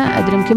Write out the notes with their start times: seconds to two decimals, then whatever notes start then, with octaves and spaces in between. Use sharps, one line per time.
0.06 B2 G3 D4 G4 B4